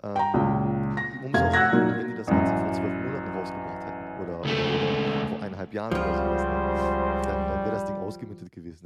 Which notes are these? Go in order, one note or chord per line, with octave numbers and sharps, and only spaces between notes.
G5 A#5
C#2 A#2
A#6
F1 C3 F5 G#6
F#5 E6 F#6 G#6 A#6
A#2 F#3 A#3 D#4
A1 F#2
C#2 A3
C#2 C#3 F3 G3 F4 F#4 C5